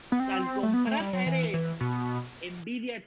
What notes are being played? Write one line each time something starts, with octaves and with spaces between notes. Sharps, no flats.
B3
C4
A3
B3
A3
G3
F#3
E3
E3
B2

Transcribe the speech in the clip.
al comprar ARM, Nvidia